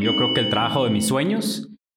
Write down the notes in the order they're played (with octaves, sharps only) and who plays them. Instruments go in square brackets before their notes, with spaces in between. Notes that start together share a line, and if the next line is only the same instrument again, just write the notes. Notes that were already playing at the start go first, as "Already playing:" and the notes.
[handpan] C4 D#4 A4 [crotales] C#7 F#7
[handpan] B2 E3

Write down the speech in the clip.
Yo creo que el trabajo de mis sueños